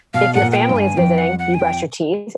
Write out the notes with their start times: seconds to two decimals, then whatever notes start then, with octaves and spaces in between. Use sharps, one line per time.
0.14 B2 F5
0.34 A2 F#5
0.42 A#2
0.51 F#5
0.55 G5
0.69 G2
0.76 G#5
0.97 F2 G5
1.18 F#5
1.39 F#5
1.54 G#5
1.60 G5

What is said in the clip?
If your family is visiting, you brush your teeth.